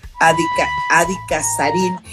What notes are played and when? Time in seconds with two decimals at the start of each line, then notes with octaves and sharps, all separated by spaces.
0.17 B5
1.31 A#5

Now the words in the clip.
Adika Sarin.